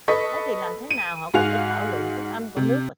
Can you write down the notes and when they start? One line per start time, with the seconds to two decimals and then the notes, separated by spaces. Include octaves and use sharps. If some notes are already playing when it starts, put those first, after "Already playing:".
0.08 A4 B4 D#5 C#6 B6
0.91 D#7
1.34 G#2 F#4 F5 G#5 F#6 F7
2.57 C3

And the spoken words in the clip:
Thế thì làm thế nào họ có thể thảo luận phúc âm của nước và